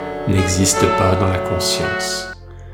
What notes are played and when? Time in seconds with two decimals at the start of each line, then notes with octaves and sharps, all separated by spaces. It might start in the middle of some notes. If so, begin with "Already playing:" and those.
Already playing: F#2 D3 F#3
0.36 G#4
0.72 A2 F#3 A4
1.83 F#4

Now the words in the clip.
n'existe pas dans la conscience.